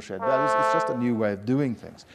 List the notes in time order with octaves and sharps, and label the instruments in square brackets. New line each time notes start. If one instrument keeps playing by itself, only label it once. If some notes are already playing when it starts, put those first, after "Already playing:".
[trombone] A3 [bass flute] C5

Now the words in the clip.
shared values. It's just a new way of doing things.